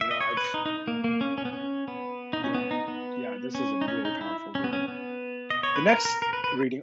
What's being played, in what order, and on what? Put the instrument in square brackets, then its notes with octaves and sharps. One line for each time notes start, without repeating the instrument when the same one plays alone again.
[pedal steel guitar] E5
D#5
C#5
B4
D#4
D#4
A#3
A#3
C#4
C#4
B3
C#4
B3
D#4
C#4
B3
D#4
B3
C#4
D#4
C#4
D#4
E4
C#4
B3
C#4
B3
D#5
C#5
B4
A#4
A#4
A#4
B4
B4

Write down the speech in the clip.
You know, I've, you know, yeah, this is a really powerful reading. The next reading